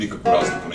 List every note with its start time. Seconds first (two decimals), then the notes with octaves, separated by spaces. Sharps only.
0.25 A#3
0.41 F#3